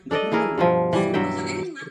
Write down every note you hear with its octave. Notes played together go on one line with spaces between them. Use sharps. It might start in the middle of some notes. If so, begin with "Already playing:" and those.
D4 A4 D5 D#5
E3 E4 G#4 A#4
G2 B2 F3
E3 G3
G2 F#3 E5 G5